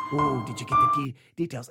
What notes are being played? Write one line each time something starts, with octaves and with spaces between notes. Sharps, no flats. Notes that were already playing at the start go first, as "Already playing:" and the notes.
Already playing: C6
C6
D6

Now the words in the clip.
Oh, did you get the de- details?